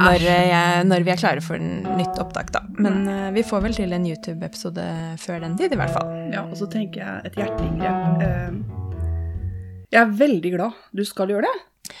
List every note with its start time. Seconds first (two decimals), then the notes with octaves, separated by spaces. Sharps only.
0.07 E3
1.84 F#3
2.14 E3
2.43 F#3
2.72 E4
2.94 C#4
3.17 B3
3.38 A3
3.61 A3
5.38 F#3
5.74 C#3
5.81 E3
7.14 F#2
7.37 A2
7.58 E3
7.80 F#3
8.02 E3
8.25 B2
8.47 A2
8.69 F#2
8.91 E2
9.35 F#2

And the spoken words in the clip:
Når, jeg, når vi er klare for en nytt opptak, da. Men eh, vi får vel til en YouTube-episode før den tid, i hvert fall. Ja, og så tenker jeg et hjerteinngrep. Eh, Jeg er veldig glad du skal gjøre det.